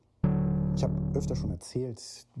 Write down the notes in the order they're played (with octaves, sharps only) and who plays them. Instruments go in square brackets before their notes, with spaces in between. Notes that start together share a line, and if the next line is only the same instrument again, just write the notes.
[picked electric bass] D#1 D3 F#3